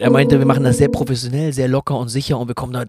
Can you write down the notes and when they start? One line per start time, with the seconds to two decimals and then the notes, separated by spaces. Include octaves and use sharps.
0.02 A#3 C#4 A#4 B4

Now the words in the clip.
Er meinte, wir machen das sehr professionell, sehr locker und sicher und wir kommen damit